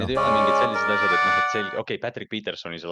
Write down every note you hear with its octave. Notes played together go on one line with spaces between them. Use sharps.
G#3 C#4 D5
A#4 D5
F#5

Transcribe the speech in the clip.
need ei ole mingid sellised asjad, et noh, et selge, okei okay,, Patrick Petersoni sa